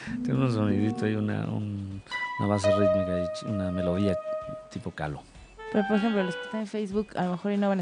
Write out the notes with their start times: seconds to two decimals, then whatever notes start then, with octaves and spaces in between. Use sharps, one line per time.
0.07 A3 B3
0.69 A#3 F#4
2.11 B5
2.64 D#5
5.58 A4
5.75 G5
5.92 C#4
6.19 B4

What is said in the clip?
Tiene un sonidito y una, un- una base rítmica y una melodía tipo Caló. Pero, por ejemplo, los que están en Facebook, a lo mejor y no van a